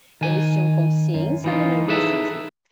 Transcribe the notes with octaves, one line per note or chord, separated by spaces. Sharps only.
D#3 G#5
F#2
E3 D#4 F4
D#4 G#4 A4 B4 E5